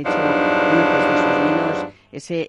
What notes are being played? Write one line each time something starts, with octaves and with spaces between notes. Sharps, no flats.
E2 G2 F3 F#3 D4 D#4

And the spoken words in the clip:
hecho, bueno, pues de sus vinos ese,